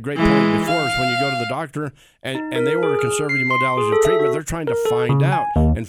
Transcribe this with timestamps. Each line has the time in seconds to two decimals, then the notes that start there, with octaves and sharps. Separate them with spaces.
0.16 E3 G#3
0.68 F5
2.35 D#4
2.56 A#4
2.83 G#4
2.99 F6
3.29 C7
3.51 C6
3.77 G#4
3.92 A4
4.05 E5
4.19 F#4
4.67 A#4
4.85 A4
5.09 C#3
5.32 G#5
5.56 D#2